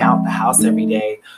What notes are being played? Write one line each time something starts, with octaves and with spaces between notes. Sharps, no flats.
F3 G#3 C4
A3 D#4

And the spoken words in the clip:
out the house every day,